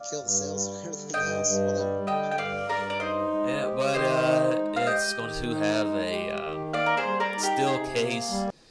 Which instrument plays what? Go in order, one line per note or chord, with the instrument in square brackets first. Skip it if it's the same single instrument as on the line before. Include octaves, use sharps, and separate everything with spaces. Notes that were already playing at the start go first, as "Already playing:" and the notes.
Already playing: [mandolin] D5 F5
[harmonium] G2
G3
D3
[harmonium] G2 [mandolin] D#5 G5
[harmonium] G2
G3
[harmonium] D3 [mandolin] D#5 G5
[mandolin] G5
[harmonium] G2 [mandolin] D5 F5
[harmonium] G2 [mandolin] A#4 D5
[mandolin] D5
[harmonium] D#4 [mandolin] C5 D#5
[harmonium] G#3
G4
[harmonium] D#3 [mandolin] C5 D#5
[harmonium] D#4
G#3
[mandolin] F5
[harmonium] G4 [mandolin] D#5 G5
[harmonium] D#3
D#4
G#3
G4
D#3
[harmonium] A#3 [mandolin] D5 F5
[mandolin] A#4
G#4 C5
[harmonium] G3
[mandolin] A#4 D5
[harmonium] D#4
[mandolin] G4 A#4
[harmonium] C3 [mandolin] G#4
[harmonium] A#3
G3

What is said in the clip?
kill the sales and everything else. Whatever. Yeah, but uh, it's going to have a um, still case,